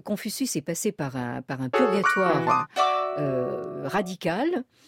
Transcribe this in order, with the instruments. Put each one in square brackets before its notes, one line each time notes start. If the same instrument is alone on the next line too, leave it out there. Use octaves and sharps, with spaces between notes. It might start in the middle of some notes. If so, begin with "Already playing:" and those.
[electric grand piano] F#4 G#4 A4 C#5
C#6 D6 F6 F#6 A#6 D7
E3 F#4
A5 C6 D6 D#6
[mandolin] F#4 D5 E5 D6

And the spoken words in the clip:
Confucius est passé par un, purgatoire euh, radical